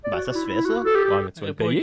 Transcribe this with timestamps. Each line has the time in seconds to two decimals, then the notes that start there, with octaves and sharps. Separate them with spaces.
0.04 D5
0.14 F#4
0.35 E4
0.45 E4
0.55 E4
0.66 F#4
0.86 A4
0.96 G4
1.06 G4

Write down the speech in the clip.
Ben, ça se fait, ça. Ouais, mais tu vas le payer.